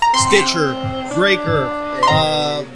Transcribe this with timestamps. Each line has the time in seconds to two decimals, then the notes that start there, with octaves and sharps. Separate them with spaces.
0.02 A#5
0.14 C4 C6
1.11 D4
2.03 C6
2.08 C4 A#5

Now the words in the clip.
Stitcher, Breaker, uh,